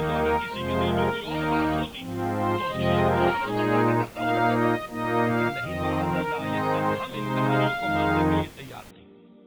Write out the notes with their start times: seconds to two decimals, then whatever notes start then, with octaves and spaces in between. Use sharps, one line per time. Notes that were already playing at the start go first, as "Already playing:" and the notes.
Already playing: D#2 D#3 A#3 D#4
0.14 A#4
0.50 F2 C3 F3 G#3 C5
0.87 A#4
1.23 D#2 D#3 A#3 D#4 A#4
1.97 G#2 F3 C4
2.33 C5
2.69 F2 C3 F3 G#3 C4 D#5
3.06 A#4
3.43 A#2 G#3 D#4 G#4
4.16 A#2 A#3 D#4 F5
4.52 D#5
4.89 A#2 A#3 D#4 D#5
5.26 F5
5.62 F2 D#3 C4 D#5
5.99 A#4
6.35 G#2 D#3 G#3 C4 D#4 D#5
6.72 C5
7.08 C3 G#3 D#4 C5
7.45 F5
7.81 F2 D#3 G#3 D#4